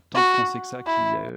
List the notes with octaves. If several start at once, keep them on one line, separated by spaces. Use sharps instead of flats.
F#4
E4